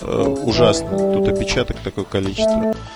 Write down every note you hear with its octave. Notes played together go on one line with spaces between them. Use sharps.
C#3
E3
G3
A3